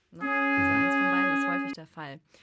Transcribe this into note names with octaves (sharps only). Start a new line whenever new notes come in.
C#4 G#4